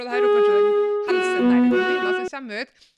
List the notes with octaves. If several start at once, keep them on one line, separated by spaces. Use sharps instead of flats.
G#4
F#4
B3
F#4